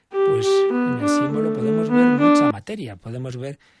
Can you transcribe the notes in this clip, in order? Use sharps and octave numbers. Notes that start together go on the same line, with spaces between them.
G4
G4
B3
D4
A3
A3
B3
D4